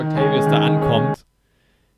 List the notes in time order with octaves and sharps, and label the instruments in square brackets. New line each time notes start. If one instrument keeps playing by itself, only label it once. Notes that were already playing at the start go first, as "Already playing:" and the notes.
Already playing: [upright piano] D#3
G#3 C#4
D#3
G#3 C#4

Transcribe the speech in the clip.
Octavius da ankommt,